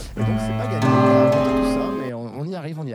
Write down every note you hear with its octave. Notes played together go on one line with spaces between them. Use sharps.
A2
C3 D4
C4 G#4